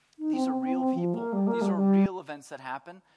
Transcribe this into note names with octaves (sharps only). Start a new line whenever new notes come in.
D#4
C4
C4
C4
C4
F3
A#3
G3
A#3
G3
G3